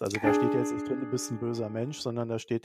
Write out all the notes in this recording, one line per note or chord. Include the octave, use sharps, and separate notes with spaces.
D4 G#4